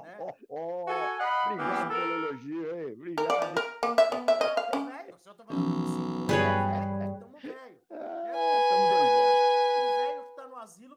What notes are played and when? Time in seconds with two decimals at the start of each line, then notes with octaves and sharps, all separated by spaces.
0.88 F#4 A4 G#5
1.20 D#5 F5 F#5 B5
1.58 E3 A#3 B3 C#4 G4
1.90 A4 A#4
3.18 A#4
3.30 D5
3.42 F3
3.57 A#4
3.83 A#3
3.98 E5
4.12 B3
4.28 E5
4.41 D#5
4.57 F5
4.73 C#4
5.50 B1 E3 F3 C#4
6.29 G2 G3 G#4 B4 C#5
8.37 B4 G#5